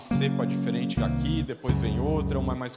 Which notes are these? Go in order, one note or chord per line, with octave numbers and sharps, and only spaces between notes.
C#3 F#3 A#3
C2 D#3 A#3
C#2 F#2 C#3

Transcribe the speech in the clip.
cepa diferente aqui, depois vem outra, uma é mais